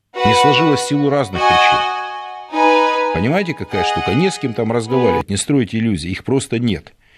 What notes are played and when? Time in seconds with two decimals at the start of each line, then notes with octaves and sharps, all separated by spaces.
0.16 F#4 B4 F#5
1.34 F#4 D#5 G#5
2.52 D#4 B4 G#5
3.71 G#4 D#5 F#5
4.89 B3 G#4 B4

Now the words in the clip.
Не сложилось в силу разных причин. Понимаете, какая штука? Не с кем там разговаривать, не строить иллюзии, их просто нет.